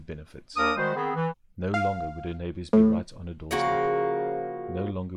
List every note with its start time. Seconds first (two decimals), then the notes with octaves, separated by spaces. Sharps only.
0.56 D#2 D4 A#4 D#6
0.77 D#3 G3 G#3 F#4 C5
0.95 D#3 B3 C4 G#4
1.15 E3
1.74 F5
2.73 A2
3.51 C#3 F3 A#3 F#4